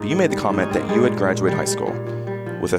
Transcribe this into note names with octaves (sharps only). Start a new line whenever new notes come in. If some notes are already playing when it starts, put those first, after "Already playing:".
Already playing: G#2 D#4 F4
D#3
G3
G#2 D#4
C#4
G#2 C4
A#3
G3 G#3
A#2
A#2
G3
G3
A#2
A#2
G3
F3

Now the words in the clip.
but you made the comment that you had graduated high school with a